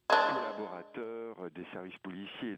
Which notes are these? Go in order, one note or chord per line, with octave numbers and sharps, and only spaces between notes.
G#3 D4